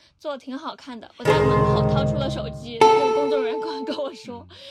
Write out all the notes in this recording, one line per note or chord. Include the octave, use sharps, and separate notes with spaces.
C#2 A2 C3 D#3 G#4 C5
A4